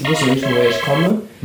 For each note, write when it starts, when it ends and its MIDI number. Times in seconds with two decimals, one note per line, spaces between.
0.05 0.34 75
0.05 0.34 77
0.05 0.34 82
0.05 0.34 83
0.05 0.34 85
0.43 1.07 73
0.43 1.07 76
0.43 1.07 84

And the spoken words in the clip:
Die wussten noch nicht mal, woher ich komme,